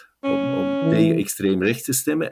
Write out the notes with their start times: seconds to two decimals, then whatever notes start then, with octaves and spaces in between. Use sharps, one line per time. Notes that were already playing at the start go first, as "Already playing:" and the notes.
0.24 C#4
0.83 E3